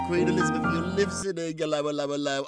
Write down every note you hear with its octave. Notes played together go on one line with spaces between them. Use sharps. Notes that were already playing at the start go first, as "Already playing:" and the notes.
Already playing: F2 G5 A#5
D#3 A#3
D#6 G6
F1 D6 F6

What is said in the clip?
Queen Elizabeth, if you're listening, hello, hello, hello.